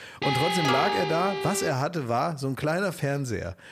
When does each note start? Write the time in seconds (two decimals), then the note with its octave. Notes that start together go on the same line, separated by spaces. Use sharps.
0.22 G4 G#5
0.65 A#3 G#4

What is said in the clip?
Und trotzdem lag er da, was er hatte, war so ein kleiner Fernseher.